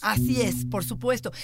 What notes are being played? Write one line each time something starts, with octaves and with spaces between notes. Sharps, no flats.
B2